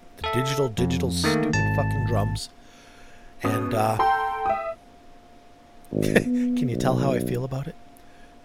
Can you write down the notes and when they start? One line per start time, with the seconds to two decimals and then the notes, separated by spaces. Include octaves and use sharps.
0.24 A4 E5
0.78 F2
1.24 D#3 A3 A#3
1.53 G#1 A5
3.44 B2 C#4 D#6
3.99 A4 G5 A#5 C6
4.46 E5 D#6
5.92 G#1
6.25 B3
6.72 B1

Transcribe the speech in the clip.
the digital, digital, stupid fucking drums. And, uh, can you tell how I feel about it?